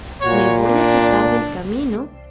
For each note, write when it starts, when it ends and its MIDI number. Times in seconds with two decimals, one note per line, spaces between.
0.19 1.47 46
0.19 0.52 66
0.19 0.52 73
0.66 1.53 62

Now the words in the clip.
Me voy a quitar del camino,